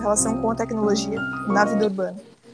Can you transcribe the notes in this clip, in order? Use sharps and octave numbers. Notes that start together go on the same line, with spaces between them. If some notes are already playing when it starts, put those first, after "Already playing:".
Already playing: C2 D#6
C3 F3 C4
C3
G3 C#4
C3 F6
D#6
F3 A#3 C#4 C#6
D#5